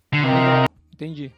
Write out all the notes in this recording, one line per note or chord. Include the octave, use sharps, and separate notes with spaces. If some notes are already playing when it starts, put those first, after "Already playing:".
D3
C3 F4 A#4 D#5 G5